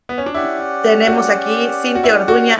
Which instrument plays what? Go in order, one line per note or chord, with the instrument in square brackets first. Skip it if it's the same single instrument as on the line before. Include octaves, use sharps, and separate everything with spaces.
[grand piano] B3
C#4
D4
[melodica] C#4 G4 D5 F#5 [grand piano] E4
[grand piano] F#4
F#4
E4
F#4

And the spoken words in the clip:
Tenemos aquí Cintia Orduña.